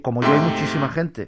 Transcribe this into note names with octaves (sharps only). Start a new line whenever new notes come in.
G#2 C3 A3 E5 G5 C6